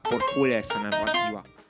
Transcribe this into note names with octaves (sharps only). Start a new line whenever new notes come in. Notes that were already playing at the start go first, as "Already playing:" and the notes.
A4
A#4
C5
C#5
A#4
D#4
D#4
F4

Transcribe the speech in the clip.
por fuera de esa narrativa.